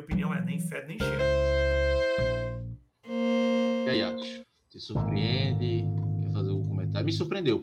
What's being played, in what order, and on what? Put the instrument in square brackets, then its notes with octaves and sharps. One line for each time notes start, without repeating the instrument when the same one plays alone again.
[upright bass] E3 F#3
[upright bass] C#2 [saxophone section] G2 A#4 C5
[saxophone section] E4 C5
[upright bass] A#1
[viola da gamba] A#3 C5
[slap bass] G#1 A#2 D3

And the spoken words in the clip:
opinião é nem fede nem cheira. E aí, Atos? Te surpreende? Quer fazer algum comentário? Me surpreendeu um